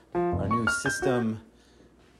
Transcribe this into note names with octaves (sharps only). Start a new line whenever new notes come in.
F3
F1
C#6
F6
G6
F#4